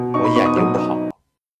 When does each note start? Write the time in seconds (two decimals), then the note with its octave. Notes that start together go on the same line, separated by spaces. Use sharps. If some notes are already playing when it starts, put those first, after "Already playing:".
Already playing: B2
0.14 D#4 C#6
0.25 B5
0.36 B3 C#6
0.46 D#6
0.56 F#3 D#6
0.77 D#4 D#6